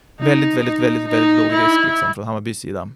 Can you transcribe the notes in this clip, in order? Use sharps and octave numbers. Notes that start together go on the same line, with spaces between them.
D#4
D#4
D#4
E4